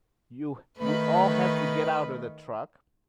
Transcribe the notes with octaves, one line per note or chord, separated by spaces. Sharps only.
D#3 A3 B4 B5